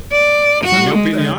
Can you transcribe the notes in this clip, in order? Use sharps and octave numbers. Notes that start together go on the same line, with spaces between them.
D5
F#4
G#3